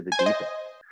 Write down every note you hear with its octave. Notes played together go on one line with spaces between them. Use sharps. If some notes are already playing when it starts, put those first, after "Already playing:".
G#5
C5
D#5